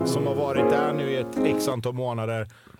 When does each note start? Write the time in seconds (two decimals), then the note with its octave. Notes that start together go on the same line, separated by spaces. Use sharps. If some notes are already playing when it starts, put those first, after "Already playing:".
Already playing: E3 G#3 C4 F4
0.55 A#3 C#4 F4 G#4 C5
1.36 G#3 C4 D#4